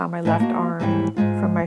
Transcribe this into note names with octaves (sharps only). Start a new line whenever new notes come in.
A2 E3 B3 E4 D#5
A#3 F#4
D#2 G#2 E3 G3 E4 G5
G#2 C#3 G#3 F4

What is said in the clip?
on my left arm from my